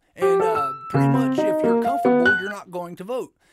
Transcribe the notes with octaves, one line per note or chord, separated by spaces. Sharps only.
G4
A4
E6
C#3
C4
D#4
A#3
F5
B3
F#6